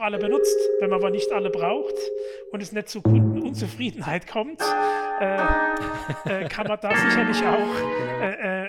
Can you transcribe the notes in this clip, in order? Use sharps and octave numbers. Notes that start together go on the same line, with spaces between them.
G4 G#4 A#4 C5
A2
D4 G#4 G5 A5
D4 D#4 D#6
F#3 A#3 D#4 A4
G#4 C6
D#4 B4